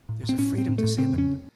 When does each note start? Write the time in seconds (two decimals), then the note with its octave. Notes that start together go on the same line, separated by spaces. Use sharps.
0.09 A2
0.23 A2
0.29 C4
0.38 A2 C#4
0.53 A2 C4
0.69 A2
0.78 A3
0.84 A2
0.98 C#3 C4
1.13 F2 C#4